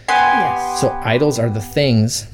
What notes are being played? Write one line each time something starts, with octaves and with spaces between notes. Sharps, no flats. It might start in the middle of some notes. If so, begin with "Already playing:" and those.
B3 G4 G#5 C6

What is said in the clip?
Yes. So idols are the things.